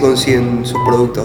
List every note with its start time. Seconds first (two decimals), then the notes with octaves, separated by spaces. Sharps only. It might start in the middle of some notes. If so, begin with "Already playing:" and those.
Already playing: B2 G5
0.28 B2
0.75 B5
0.86 B2 A5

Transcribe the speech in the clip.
consiguen sus productos?